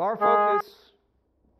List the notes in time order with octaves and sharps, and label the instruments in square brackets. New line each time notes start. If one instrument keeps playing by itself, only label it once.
[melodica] G#3 G#4